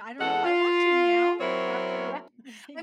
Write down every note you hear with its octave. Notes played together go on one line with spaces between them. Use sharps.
E2 G#3 A4 F#5
F4
F#3 C4 E4 A#4 C#5